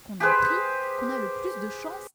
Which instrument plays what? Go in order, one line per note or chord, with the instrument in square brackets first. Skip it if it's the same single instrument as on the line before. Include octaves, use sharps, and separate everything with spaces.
[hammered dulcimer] G4 G#4 B4 C5